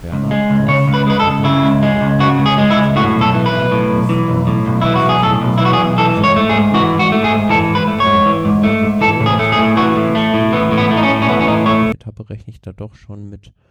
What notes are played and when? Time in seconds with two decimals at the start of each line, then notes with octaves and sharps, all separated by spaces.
0.12 C#2
0.31 G#3
0.50 C#2
0.68 C#3 C#5
0.88 C#2
0.94 B4
1.07 G#3 B4
1.20 A4
1.25 C#2
1.44 C#3 E4
1.63 C#2
1.83 G#3
2.01 C#2
2.20 C#3 F#4
2.39 C#2
2.46 G#4
2.58 G#3
2.70 E4
2.77 C#2
2.96 A2 F#4
3.15 B1
3.21 A4
3.34 E3
3.46 B4
3.52 B1
3.71 A2
3.90 B1
4.09 E3
4.28 B1
4.47 A2
4.66 B1
4.82 E3 E4
4.95 F#4
5.04 B1
5.09 G#4
5.23 A2 A4
5.42 B1
5.58 E4
5.61 E3 F#4
5.73 G#4
5.79 B1
5.98 E3 A4
6.17 G#2
6.24 C#5
6.36 A3
6.49 G#4
6.55 G#2
6.74 E3 F#4
6.93 G#2
6.99 F#4
7.12 A3
7.24 G#4
7.31 G#2
7.49 E3 A4
7.69 G#2
7.75 B4
7.87 A3
8.00 C#5
8.06 G#2
8.26 E3
8.45 G#2
8.63 A3
8.83 G#2
9.01 E3 A4
9.20 A2
9.26 G#4
9.39 A3
9.52 G#4
9.58 A2
9.77 E3 F#4
9.96 A2
10.15 A3
10.34 A2
10.53 E3 B3
10.71 A2
10.78 B3
10.91 A3
10.97 D#4
11.03 C#4
11.10 A2
11.22 C#4
11.28 E3 B3
11.41 C#4
11.47 A2 D#4
11.66 A3 C#5